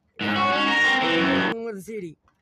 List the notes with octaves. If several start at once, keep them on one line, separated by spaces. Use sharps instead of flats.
G#2
F#4
C#4
A#4
C4
E3
F#2
G2